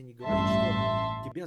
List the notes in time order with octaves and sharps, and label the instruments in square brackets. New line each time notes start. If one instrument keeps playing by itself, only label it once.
[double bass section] A1 G2 A3 [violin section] E5 A5 C6